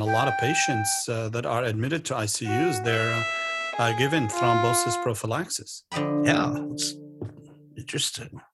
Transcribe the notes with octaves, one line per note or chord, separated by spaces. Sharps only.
G5
F#4
E5
G#4
F4
D3 F3 D#5 G5 B5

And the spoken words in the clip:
a lot of patients uh, that are admitted to ICUs, they're uh, uh, given thrombosis prophylaxis. yeah, it's interesting.